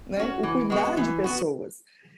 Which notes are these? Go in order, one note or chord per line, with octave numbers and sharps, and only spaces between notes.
C#4 F#4
E3
G#3 B3 F#4
E3
B3 F#4